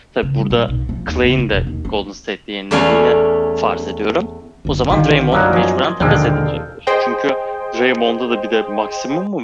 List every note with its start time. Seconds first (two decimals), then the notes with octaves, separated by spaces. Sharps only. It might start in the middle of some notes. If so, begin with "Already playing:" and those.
0.23 C#3
0.36 G3
0.50 A#2
0.68 B1
0.89 F3
1.06 D#2
1.24 C#2
1.38 E4
1.53 E1
1.67 D#2
1.85 C#4
2.71 E2 A3 C#4 D5 F5 G#5
4.65 F#1 D2
4.90 A#1 D3 D#3 F4 G4
5.32 F#2 F#3 A#3 D4 D#4
5.53 F3 D#5 G#5
6.01 A#1 D#2 B2 D3 G#3 A4 F5 G5
6.87 G#4 C5 D#5 G5